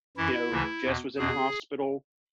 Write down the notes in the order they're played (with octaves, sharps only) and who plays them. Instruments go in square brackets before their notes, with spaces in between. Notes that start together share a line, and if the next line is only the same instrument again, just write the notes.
[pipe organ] F#2 E3 E4
D2 C#3 E3
E2 B2
E2 B2 G#4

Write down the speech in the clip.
You know jess was in the hospital